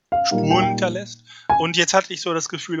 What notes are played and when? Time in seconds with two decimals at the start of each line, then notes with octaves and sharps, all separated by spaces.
0.12 F5
0.31 A#2 G3 A#3 D#4 F5
0.51 G5
0.61 G5
1.50 G#5